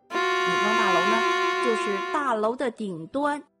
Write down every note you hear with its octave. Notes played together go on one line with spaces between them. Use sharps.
F4 F#4